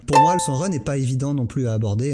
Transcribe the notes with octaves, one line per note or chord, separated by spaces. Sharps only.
C5 A5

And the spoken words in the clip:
Pour moi, son run n'est pas évident non plus à aborder.